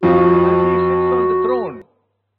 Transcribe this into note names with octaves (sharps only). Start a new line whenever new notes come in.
F2 F3 F#4 F5